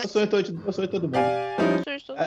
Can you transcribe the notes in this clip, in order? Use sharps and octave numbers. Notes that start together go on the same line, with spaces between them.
G4 D5 F5 G#5
F3 G3 C#4 D#4 E4